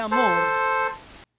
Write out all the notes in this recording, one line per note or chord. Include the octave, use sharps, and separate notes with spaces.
A4 C5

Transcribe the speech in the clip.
amor